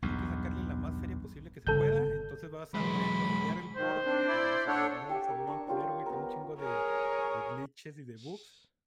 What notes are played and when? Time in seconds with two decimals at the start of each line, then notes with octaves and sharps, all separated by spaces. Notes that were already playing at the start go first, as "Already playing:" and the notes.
0.02 B1 E2 G2
1.67 G1 C#3 A4 G6
2.74 B1 E3 F#3 G#3 B5
3.76 D#3 C5
4.05 C4 D4
4.27 E4 D5
4.67 D4 A4 C#5 F#5
5.09 G4 E5 G5 G#5
5.30 A#4
5.47 D4 A#5 C#6
5.67 G3 C#4 F4 G4
6.06 B3 A#4
6.60 G#4 A#4 C#5